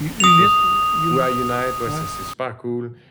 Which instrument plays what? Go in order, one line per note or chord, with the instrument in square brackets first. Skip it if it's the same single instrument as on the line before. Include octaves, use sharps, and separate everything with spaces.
[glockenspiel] D#6 F7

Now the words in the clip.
Unit, Je trouve- là. Unit? Ouais, Unite, ouais, Ouais. c'est- c'est super cool.